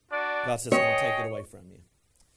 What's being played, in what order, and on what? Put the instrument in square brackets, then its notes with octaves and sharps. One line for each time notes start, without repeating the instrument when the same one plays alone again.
[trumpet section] D4 F#4 D5
[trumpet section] G#4 D#5 G5 [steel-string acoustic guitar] C#5